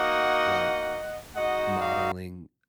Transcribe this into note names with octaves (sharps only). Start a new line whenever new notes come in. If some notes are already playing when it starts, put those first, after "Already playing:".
Already playing: A#3 D#4 F#4 D#5 F#5
G#3 D#4 F#4 D#5 F#5
D5 F5